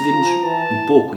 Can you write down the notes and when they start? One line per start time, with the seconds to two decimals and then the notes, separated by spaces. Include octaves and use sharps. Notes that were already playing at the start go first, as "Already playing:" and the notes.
Already playing: A#5
0.12 F3
0.42 E3 A5